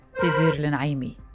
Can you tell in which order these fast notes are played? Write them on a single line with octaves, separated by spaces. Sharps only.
C5 A#4 B5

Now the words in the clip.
تبير النعيمي